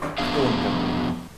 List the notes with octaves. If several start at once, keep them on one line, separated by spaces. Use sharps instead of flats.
F2 B3 D4 G#4 F5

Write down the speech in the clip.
кто он такой.